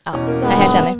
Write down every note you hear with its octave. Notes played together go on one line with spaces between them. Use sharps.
E2 B2 C#4
A#3
G#3
G2 D#3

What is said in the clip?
Ja, Så da jeg er helt enig.